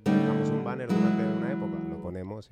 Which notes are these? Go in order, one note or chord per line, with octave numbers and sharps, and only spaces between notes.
D3 G3 A3 C#4 D#4
E3 F#3 G#3 E4